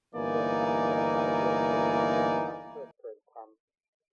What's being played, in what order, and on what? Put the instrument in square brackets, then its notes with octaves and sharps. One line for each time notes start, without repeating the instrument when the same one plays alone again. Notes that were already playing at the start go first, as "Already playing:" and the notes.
[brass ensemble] G1 E3 A#3 D#4 D5 G#5